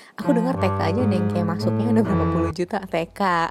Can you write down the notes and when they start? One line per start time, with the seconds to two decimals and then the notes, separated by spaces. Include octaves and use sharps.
0.22 F3
0.55 G2
0.97 G#2
1.59 A2
2.05 F2 E3